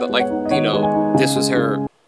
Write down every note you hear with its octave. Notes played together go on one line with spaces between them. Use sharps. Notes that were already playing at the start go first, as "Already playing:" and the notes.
Already playing: B3 C#5 F#5
G#3
C#5 F#5
D#4
D#5
D#3 C#5 F#5
G#3
D#5 G#5
D#4
C#3 D#5 G#5
G#3
C#3